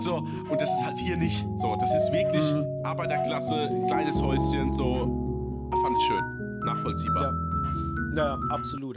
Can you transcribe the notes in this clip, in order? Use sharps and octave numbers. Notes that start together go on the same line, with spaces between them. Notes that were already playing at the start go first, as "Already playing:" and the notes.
Already playing: G#2 A#3 E4 A#5
D#3
F#3
D#5
F#3 E5
F#5
B2 G#5
E2
G#2
F#3
F#5
F#3 G#5
F#5
F#3 D#5
E5
C#3 D#5
F#3
C#3
C#3
F#3 E5
F#5
E5
B3
A#2 F#5
F#3
F#5
E4 G#5
C#2 G#5
E4 G#5
C#2
B2
B2
B2
B2
F#4 A#5
D#4 A#5
B2 F#6
G#3
D#3 E6
E2
E2 E6
E2
C#2 E6
E4
A#3 F#6
A#3 D#6
B2 E6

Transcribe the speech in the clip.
So, und das ist halt hier nicht so. Das ist wirklich mhm. Arbeiterklasse, kleines Häuschen, so. Fand ich schön. Nachvollziehbar. Ja. Naja, absolut.